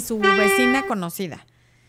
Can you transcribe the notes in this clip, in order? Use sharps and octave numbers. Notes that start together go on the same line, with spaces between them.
G4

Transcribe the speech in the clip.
su vecina conocida.